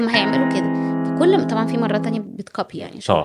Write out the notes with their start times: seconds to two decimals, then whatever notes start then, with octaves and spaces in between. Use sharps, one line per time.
0.14 E3 G#3 C4 A#5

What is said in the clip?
هم هيعملوا كده، فكل طبعًا في مرات تانية بتcopy يعني عشان آه.